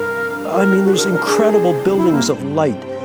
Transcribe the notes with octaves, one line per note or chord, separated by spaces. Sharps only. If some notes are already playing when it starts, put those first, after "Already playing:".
Already playing: A#4
A#4
F#4
G#4
A#4
A#4
G#4
E4
A#3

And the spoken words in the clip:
I mean, these incredible buildings of light,